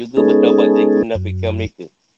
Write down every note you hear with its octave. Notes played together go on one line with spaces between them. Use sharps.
G#3 B3 C#4 D#4 G#4 A4
F#2